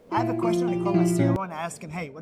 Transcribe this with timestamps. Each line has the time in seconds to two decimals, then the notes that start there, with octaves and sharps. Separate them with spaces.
0.12 E4
0.17 A#2 F4
0.43 F3 F4
0.68 A#2 G4
0.85 F4
0.94 F3 E4
1.19 A#2 C#4